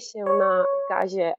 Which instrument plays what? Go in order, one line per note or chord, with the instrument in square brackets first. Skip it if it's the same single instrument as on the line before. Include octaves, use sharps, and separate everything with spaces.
[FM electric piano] C#5